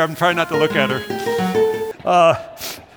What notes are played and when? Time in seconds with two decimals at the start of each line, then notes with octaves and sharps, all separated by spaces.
0.31 F4
0.54 A#4
0.70 G#3
0.90 G#4
1.10 G4
1.26 A#4
1.38 F#3
1.55 A4
1.74 A4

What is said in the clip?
I'm trying not to look at her. Uh,